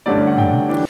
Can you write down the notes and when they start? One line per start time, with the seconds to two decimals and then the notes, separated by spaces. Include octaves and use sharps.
0.06 G2 D3 A3 C#4 D5
0.27 F#5
0.38 G5
0.69 E3 D4